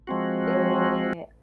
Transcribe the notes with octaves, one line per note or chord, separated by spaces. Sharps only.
F3 G#3 C4 F#4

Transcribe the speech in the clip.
É,